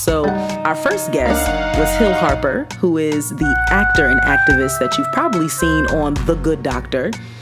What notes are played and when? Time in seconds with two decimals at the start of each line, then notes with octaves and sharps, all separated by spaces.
0.24 G3 D#4 F#5
1.26 A#3 D4 F5 F#5
3.43 F#5
4.28 G5
4.62 E5
5.59 C5